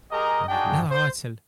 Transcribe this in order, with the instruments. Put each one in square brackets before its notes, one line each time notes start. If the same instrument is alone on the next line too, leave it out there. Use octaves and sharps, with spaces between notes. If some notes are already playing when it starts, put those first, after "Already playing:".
[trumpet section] G#3 G4 G#4 A#4 D#5 A#5
D4 D#4 F#4 G#4 G5 A5
C5